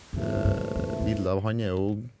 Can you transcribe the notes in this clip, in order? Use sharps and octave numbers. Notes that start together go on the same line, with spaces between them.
C2 F2 C3 E3 A3 E4
F2
G2
F2
E2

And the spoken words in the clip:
eh, bildet av han er jo